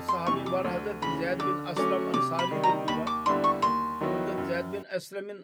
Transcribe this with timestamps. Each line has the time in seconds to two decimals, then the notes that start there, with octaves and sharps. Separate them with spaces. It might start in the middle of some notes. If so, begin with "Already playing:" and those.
Already playing: F2
0.08 C6
0.26 C3 E3 C#6
0.46 D6
0.64 D2
1.02 C#3 E3 B5
1.39 D3 D6
1.76 F#3 A3 C#4 D6
2.14 C3 D6
2.39 B5
2.51 D#3 G3
2.63 A#5
2.88 D#2 B5
3.07 D6
3.26 D3 G3 B3 E4 C6
3.44 C#6
3.62 D#2 C6
4.01 D#3 F#3 B3 E4
4.38 F#2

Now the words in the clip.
sahabi var Hazreti Zeyd bin Aslam Ansari'dir bu da. Hazreti Zeyd bin Aslam'ın